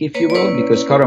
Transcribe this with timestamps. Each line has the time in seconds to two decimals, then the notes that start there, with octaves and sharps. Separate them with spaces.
0.14 A#3 B4 C#5
0.30 D5
0.35 C#4 E4 B4 C#5
0.55 A#3
0.74 C#4 E4